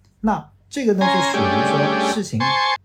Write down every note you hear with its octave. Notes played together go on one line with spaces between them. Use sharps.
C#4 G#5 A#5 C6
G3 A3 C#4 D4 G4 G#4
C5 G#5 A5 C6 C#6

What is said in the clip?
那这个呢，就属于说事情